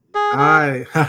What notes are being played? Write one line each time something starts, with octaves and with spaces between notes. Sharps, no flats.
G#4
G#4